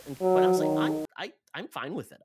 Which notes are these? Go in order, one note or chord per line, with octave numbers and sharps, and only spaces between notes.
F#3
D#3